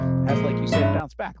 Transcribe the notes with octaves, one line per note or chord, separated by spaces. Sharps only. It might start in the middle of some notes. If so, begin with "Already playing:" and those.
Already playing: F2 C3
A#2 F3 G#3
G2 E3 G#3 C#4 E5